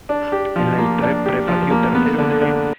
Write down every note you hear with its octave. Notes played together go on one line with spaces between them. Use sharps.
D4
G4
F3
A#3
D4
G4
F3
A#3
B3
D3
D3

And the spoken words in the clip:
en el prefacio tercero de